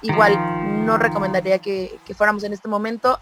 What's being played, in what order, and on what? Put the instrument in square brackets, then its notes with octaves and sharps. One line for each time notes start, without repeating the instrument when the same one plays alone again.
[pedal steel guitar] D#3 F3